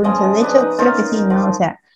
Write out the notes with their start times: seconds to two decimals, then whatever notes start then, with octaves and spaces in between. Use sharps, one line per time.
0.04 C#3 F3 G#3 D#5
0.41 D4 B4 D#5
0.60 D#4
0.79 C#4 D#4 F4 A#4
1.30 F3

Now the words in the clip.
Wincho. De hecho, creo que sí, ¿no? O sea,